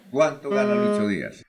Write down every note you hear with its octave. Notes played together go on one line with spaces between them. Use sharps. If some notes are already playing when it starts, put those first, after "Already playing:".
G#3